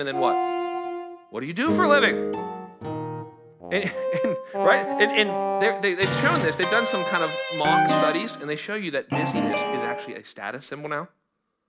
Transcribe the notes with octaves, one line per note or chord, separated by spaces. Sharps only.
F4 F#5
D#2 G#3 A#3
F#3 A5
A#2 D#3
F2
C5
G3
C#4
G3
D#2 C#3 A#4 B4 D5 A#5
C5 D#5 G5 C6
D#3 F#3 F#5 G5
C4 D4 D#5 C6
C#3 C4 D#5 A5
G#2 A#3 D4
G#4 D5